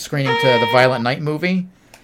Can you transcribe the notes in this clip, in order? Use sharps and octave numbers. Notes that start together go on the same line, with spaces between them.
A#4